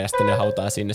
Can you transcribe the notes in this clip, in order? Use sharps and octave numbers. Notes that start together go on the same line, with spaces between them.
B4 C5
C#5
C5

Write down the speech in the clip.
ja sitten ne hautaa sinne